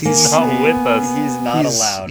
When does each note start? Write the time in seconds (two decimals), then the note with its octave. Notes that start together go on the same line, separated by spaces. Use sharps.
0.05 A#3 G#5
0.34 B3